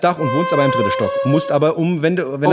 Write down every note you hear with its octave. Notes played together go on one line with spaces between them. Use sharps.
C5
C#5